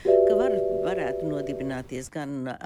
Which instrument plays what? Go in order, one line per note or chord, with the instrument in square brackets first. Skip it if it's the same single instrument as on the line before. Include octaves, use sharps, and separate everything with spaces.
[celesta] F#4 G4 B4 D5 E5